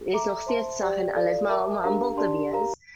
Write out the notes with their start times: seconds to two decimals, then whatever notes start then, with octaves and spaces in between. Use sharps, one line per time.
0.12 A4 E5 A#5 D6
0.46 C5 E5 A5 C6
0.81 G4 D5 G5
1.16 F4 A4 D5 F5
1.49 A#4 E5 A5 D6
1.83 D4 G4 A#4 F5 A#5
2.17 D4 G4 D5 A5 C6
2.52 G4 A#4 F5 A#5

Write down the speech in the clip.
Jy's nog steeds sag en alles, maar om humble te wees.